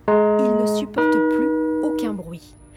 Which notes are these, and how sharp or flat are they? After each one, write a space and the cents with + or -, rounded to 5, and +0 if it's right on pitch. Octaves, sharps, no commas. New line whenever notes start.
G#3 +25 A#5 +0
D#4 +5 B4 -45